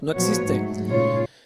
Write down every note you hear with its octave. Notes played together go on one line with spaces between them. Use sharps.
A#2 F3 B3 F#4 C#5
G#2 F#3 A3
A#2 C#3 F4 C#5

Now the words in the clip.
No existe.